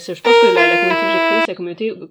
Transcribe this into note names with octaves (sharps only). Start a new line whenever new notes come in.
A#4
F4
E4